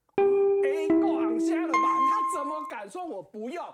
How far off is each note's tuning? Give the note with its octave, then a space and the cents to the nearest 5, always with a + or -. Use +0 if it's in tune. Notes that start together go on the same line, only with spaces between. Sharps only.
G4 +20
E4 -10
C6 +20